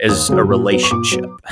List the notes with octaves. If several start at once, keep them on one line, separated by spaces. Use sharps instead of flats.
D#2 D#6
C#3 F#3
A#2
F#3 B3
C#6
A#2 D6
F#3 B3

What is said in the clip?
as a relationship.